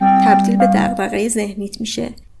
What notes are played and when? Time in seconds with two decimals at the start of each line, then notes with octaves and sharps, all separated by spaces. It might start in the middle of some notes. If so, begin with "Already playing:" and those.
Already playing: G3 C4 G5
0.60 F5